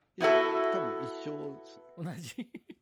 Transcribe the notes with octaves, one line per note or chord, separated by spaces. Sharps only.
B3 E4 F#4 A4